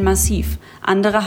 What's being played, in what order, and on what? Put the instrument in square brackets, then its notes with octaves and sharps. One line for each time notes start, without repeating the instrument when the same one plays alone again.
[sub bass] D2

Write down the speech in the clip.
massiv. Andere